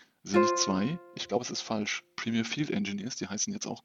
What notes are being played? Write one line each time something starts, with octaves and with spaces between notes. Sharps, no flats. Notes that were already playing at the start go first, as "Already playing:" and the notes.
F4 C5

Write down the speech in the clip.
Sind es zwei, ich glaube, es ist falsch, Premier Field Engineers, die heißen jetzt auch